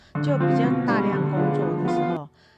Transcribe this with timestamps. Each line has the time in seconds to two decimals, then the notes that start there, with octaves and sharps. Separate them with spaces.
0.15 D3
0.40 F3 C4 F4
0.64 B2
0.88 G3 D4
1.13 D3
1.37 G#3 B3 D4 F4
1.61 F3
1.85 B3 F4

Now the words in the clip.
就比较大量工作的时候，